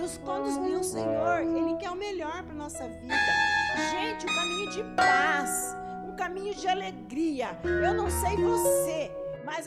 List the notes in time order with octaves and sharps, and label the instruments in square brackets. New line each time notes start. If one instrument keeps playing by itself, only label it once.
[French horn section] C#4
F#4
A2
E4
[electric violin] G#5 A5
D#4
D#6
[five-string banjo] F#4 G4 [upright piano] F#5 F6
[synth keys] D#2 F4 D#5 F#6 G#6 A#6
D#2 A#5
F4 A#5
C#5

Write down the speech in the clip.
os, quando, e o Senhor, Ele quer o melhor para nossa vida. Gente, o caminho de paz, um caminho de alegria. Eu não sei você, mas